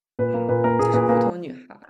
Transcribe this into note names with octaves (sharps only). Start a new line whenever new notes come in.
A#2 B4
A#3
A#2 B4
A#3 A#4
A#2 G#4
A#2 B4
A#3 B4